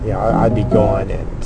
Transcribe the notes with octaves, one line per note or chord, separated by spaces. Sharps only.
C#3
E3 G#3 C#4
B2 D#5
F#3 B3 D#4 E5
E5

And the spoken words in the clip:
You know, I'd be gone, and